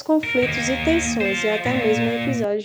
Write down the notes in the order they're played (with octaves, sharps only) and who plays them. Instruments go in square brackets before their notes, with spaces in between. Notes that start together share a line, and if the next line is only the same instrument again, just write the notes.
[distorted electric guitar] A#4
D#3 A#3
F4 C5
A#2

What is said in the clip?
conflitos e tensões e até mesmo a episódios